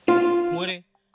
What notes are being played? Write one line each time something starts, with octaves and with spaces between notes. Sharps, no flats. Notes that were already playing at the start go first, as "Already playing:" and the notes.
F4